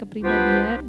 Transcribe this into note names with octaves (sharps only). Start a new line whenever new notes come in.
B3 D4 F4 G4 B4 C5